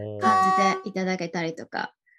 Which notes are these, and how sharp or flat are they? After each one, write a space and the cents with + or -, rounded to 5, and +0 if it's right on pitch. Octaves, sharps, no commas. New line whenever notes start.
F#4 +40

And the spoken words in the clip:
感じていただけたりとか